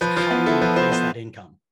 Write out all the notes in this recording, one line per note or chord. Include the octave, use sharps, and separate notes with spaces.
F3 B4
F3 F4
B3
E4 A4
F3 B4
F3 C5
B3 C5